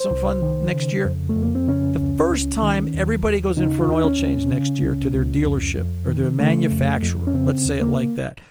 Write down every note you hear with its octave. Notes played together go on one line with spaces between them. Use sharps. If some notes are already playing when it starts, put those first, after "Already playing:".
Already playing: C5
C2
D#3
C#3
F2
A3
F2
A#3
C4
C#3 C#4
C#2
C#2
D#3
D#2
D#2
C#3 D#4
F4
D#2 D#4
C#4
D#2
C#3
C#2
C#2
F2
F2
D#3
C#3 A3
F2
F2
C#4
C#3 C4
D#2
A#3